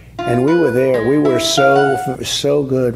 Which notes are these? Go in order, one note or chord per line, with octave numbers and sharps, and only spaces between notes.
F4
B4
G#3
E4
F5
F#5